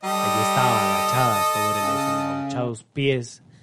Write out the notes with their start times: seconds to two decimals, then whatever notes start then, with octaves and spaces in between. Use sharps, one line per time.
0.03 G3 A4 D#5
1.82 C#3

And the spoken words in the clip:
Allí estaba agachada sobre los embauchados pies,